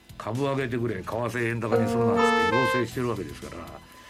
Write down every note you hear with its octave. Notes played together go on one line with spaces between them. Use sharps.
A#3 A#4 C5 F#5
A4 A#4 B5 D#6
C5 A5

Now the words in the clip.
株上げてくれ為替円高にするなっつって要請してるわけですから